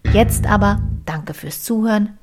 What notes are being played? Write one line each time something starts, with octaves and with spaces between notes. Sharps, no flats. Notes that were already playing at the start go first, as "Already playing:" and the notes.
G#1 D2 A2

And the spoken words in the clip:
Jetzt aber danke fürs Zuhören.